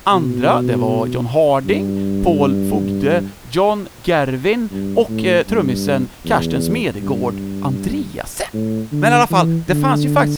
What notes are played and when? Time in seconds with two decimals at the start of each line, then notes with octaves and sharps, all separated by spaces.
0.12 B2
1.66 G2
4.71 G2
5.09 A2
5.47 G2
6.24 E2
7.00 G2
8.54 A2
8.92 D3
9.30 E3
9.69 D3